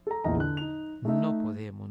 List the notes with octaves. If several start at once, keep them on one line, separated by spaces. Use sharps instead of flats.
A4 A#5
A#1 E2 D#5 A#5
D3 F#6
D#4 F7
A3 D#4 E5